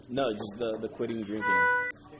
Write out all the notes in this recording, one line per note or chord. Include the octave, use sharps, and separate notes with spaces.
B4